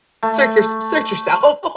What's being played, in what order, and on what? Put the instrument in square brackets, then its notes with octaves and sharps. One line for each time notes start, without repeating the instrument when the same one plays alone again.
[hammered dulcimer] A3